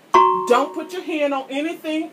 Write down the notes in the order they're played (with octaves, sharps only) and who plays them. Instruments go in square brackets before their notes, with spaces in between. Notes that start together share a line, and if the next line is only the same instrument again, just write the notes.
[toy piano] F#4 A#5 C#6